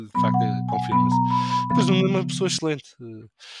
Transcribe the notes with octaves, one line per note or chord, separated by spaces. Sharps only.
B2 F#3 B3 B5
F#5
G#5
F#5
B2 F#3 B3 B5
A#5
B5
B5
C#3 F3 B3 B5